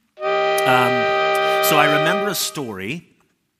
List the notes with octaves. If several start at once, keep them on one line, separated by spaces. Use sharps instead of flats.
G4 D#5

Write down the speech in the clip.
Um, so I remember a story.